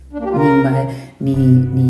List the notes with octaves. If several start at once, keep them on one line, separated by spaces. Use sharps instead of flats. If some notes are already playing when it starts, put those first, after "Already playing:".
D4
A#3
G4
F4
A#4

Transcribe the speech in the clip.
ni, ni,